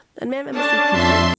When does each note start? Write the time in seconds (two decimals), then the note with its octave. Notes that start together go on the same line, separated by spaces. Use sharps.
0.54 C#4 D4 A5
0.91 F2 E5 C6